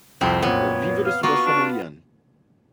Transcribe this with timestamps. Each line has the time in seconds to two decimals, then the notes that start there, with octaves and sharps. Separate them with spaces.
0.21 C2 F2 C4
0.42 F#2 A#2 B3 C#5
1.06 F5
1.23 A#3 B3 F4 F#4 C#6
1.46 D4